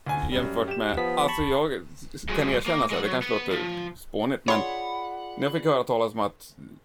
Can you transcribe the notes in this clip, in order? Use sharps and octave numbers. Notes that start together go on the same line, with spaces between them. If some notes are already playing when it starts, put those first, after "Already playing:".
D2 G#5
F#2 G3
G4 E7
F3 B3 B6
A5 B5 C#6
F#3 G#3
A#3
G#3 F#5
F#3
B3
F3
F4 G#4 C#5 D5 F#5 B5 C6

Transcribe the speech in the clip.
jämfört med, alltså jag kan erkänna så här, det kanske låter spånigt, men när jag fick höra talas om att